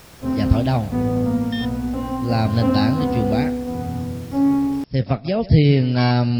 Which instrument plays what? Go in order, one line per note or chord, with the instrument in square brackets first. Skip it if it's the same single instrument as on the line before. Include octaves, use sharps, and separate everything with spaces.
[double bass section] D2 C3 C4
A1 G2 B3
A#3
B1 B2 B3
C4
F#1 F2 C3 C4
C4
C#2 C3 B3
F#1 E2 B2 B3
D2 C#3 C#4